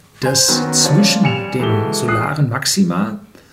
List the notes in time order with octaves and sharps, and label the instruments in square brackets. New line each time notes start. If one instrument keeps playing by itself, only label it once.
[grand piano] C5 G#5
D#3 F#3 B3 C#4
F3 G3 C#4 F4 C#5 D5
G3 G#5 C#7 E7 F7
E3 G#3 F#4 G4 A4 G7
A#1 D#6 F#6 C7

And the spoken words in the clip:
dass zwischen den solaren Maxima